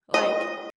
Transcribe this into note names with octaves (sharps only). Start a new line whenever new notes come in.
D#5